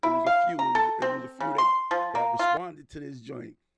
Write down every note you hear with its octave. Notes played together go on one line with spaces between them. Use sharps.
E4
F5
A#5
A4
C4
C#3
C6
F3
A#3
F4